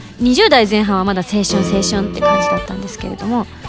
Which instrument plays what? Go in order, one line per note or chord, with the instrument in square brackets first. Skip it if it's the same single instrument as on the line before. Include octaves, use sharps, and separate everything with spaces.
[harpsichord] F2 G#2
[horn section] D5 A5